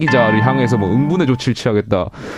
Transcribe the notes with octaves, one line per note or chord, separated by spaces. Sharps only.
D#3 G3 C#4 A5 C6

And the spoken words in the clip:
기자를 향해서 뭐 응분의 조치를 취하겠다.